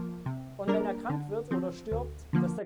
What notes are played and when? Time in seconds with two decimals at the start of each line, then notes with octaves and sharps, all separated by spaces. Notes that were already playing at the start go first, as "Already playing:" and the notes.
Already playing: F3 A#3
0.26 C3
0.67 G3 A#3 D4 A#4
1.09 D3
1.51 F3 C4
1.91 D2
2.33 D3 F3 A#3